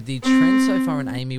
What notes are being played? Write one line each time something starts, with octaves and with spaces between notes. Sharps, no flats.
C4